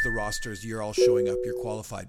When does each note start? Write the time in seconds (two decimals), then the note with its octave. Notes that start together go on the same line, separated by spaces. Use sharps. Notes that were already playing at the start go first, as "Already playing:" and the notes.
Already playing: A6
0.98 F#4 B4